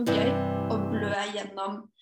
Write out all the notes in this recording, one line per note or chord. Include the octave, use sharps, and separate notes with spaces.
G2 C3 E3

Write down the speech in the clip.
noe gøy å blø gjennom